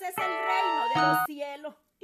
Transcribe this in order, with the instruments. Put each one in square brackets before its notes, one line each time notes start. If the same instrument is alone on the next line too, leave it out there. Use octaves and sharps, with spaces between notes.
[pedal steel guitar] A4 D5 E5
[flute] A#5
[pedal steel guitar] D#3 E4 [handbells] F#5 D#6 F#6